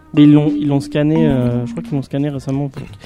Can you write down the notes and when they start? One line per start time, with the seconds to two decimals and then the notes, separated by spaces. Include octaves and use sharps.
0.17 D4
1.16 A#3